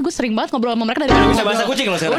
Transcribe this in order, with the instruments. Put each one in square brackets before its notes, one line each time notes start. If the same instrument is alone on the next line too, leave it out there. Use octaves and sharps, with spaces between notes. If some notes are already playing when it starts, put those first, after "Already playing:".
[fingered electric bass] F#1 C#4 [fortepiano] D#4 F#4 G4